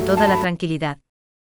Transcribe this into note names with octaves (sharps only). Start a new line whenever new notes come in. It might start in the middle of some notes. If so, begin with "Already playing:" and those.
Already playing: G2 F#3 A3
A5
B5